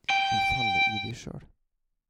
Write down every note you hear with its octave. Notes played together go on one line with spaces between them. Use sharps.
G5